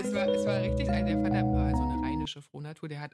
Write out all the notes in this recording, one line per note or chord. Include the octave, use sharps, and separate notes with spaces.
G#3 B4
C#5
D#4 B4
B2 D#5
C#2
G#3 F5
D#4
B2 F#5
C#2
B3 A#5
D#4